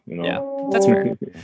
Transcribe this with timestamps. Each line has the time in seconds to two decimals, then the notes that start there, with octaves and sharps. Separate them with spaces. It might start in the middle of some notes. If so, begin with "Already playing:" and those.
0.25 C#4
0.68 G3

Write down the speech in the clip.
You know. Yeah, that's fair.